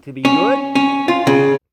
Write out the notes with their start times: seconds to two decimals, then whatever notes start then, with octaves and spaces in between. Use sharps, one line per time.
0.25 C#4
0.75 C#4
1.08 F4
1.27 C#3